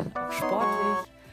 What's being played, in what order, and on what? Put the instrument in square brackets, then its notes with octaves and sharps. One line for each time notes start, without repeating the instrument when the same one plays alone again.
[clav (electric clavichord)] B3 D5 F#5
[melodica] E4
[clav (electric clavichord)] B3 D#4 C#5 [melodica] C6
[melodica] F#3 C#5 C#6 [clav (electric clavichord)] G#3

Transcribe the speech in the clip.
auch sportlich.